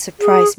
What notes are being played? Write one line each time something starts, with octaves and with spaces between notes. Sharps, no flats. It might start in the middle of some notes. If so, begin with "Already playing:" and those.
G#4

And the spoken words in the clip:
surprised